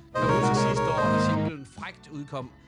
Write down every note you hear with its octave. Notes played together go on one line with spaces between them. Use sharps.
C2 A#2 G#3 D#4 C5 D#5
A#4 C#5
F#4 A#4
A#4 C#5
A#4 C#5
G#2 D#3 A#3 D#4 C5 D#5